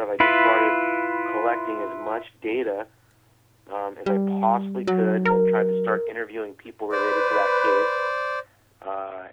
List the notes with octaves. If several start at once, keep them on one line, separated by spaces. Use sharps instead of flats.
E4 F4 B4
G3
F#3
A#4
B4 C5 D5